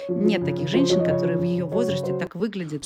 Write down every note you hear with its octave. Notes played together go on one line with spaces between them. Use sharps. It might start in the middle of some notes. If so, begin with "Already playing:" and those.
Already playing: C#5
F3
F3
C#3
C#3
F3 C5
F3 C#5
D#5
C#3 C#5
F3
C#3
C#3
F#3 C#5
C#3
F#3 C5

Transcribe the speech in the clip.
нет таких женщин, которые в ее возрасте так выглядят.